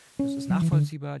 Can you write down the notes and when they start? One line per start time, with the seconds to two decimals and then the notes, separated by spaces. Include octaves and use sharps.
0.19 C#4
0.50 F#3
0.62 E3
0.72 D3